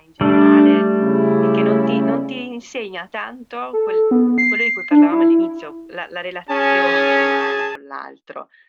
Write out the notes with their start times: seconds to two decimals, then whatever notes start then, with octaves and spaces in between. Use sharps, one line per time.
0.21 G3 A3 D4
1.00 C#3 C#4 E4
3.73 A4
4.11 B3
4.38 C7
4.91 D4
5.12 E4
6.50 C#4 G#4 A5